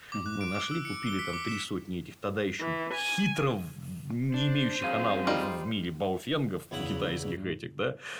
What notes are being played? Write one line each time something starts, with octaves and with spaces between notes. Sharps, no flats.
D6
F#6
D7
D6
E6
C#7
G7
B6
D6
E7
E3
G#5
D4 C5
F#3 C4 G#4 F5 D#7
G3 D#4 F4
E2 C#3 E4 F#5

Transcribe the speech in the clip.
Мы нашли, купили там три сотни этих тогда еще хитро не имеющих аналогов в мире бауфенгов китайских этих, да,